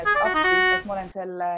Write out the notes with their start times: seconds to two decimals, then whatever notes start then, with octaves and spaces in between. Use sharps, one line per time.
0.06 G#4
0.15 D5
0.25 F#4
0.34 D#4
0.44 F#4